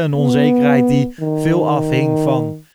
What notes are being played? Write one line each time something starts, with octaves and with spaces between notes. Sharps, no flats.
B3
D#3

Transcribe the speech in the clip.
Een onzekerheid die veel afhing van